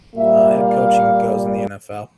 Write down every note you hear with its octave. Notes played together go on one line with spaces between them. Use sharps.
A#2 G3 A#3 E5
F5